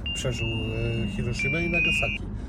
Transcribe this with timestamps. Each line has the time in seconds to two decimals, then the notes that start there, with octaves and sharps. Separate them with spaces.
0.06 F7
0.39 E7
1.39 D7
1.74 D#7
1.85 F7
1.95 E7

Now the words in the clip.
przeżył e, Hiroshimę i Nagasaki.